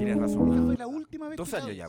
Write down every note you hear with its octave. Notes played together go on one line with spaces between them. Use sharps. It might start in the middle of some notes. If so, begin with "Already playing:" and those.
Already playing: G#3
D4
E2